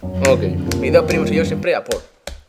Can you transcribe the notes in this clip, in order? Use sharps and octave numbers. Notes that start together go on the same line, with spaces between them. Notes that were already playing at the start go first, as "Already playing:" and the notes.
F#2
D3 F3
F2
C3 F3 A#3 C#4
D#3
G3 A#3 C#4 F4
G2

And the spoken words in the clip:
Ok. Mis dos primos y yo siempre a Paul.